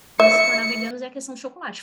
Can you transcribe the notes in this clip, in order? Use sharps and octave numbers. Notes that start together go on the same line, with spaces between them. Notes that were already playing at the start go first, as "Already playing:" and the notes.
E5 C#7